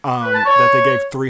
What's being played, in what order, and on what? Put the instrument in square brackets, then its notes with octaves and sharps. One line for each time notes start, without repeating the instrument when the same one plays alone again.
[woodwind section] B4
A5
C#5